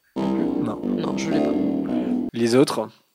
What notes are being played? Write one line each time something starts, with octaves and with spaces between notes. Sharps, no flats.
C2
A#1
G1
C2
D2
D#1
B1
E1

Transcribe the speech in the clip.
non plus. Non. Non, je l'ai pas. Les autres,